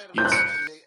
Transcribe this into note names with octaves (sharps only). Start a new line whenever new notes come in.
G6
F#6
C#7